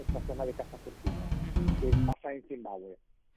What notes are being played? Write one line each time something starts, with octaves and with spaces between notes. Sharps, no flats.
D#3
F3
D#3
F3
D#3
C3